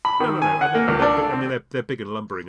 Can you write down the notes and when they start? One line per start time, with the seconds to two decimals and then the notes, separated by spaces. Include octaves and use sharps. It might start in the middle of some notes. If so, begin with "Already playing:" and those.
0.05 B5
0.20 D#3
0.42 G#5
0.61 F#5
0.75 A#3
0.88 C#2
1.02 D4
1.17 A4
1.33 C4